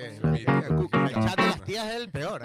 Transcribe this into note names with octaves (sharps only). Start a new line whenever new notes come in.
D#2
C#3 F#3 A#3
D#2
C#3 F#3 A#3
A2
F#3 A3 C4 E4